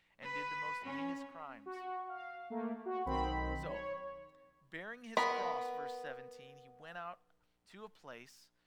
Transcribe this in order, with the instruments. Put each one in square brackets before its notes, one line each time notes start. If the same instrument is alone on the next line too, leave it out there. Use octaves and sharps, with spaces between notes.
[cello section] B4
C#4
[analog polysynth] F#4
F5
A3 A#3
F#4
B1 D#3 C4 B5
C#5
[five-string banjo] B3 A#4 B5